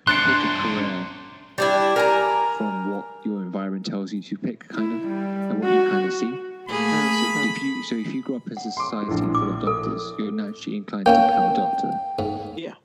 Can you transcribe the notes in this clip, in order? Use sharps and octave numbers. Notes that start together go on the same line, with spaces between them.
G1 D4 C5 C6 F#6 A6 C#7
G3 D4 E4
A#4 G#5 A#5
E4
G3
F#4
A3 A#3 G#4 B5
F#5
C6 D6
A#1 A2
D6
A4
A#3 C#4 E4 G5
G#2